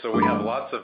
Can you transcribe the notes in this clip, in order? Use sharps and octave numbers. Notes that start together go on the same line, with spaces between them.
G2 E3 A3 D6
B5
D6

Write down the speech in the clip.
So we have lots of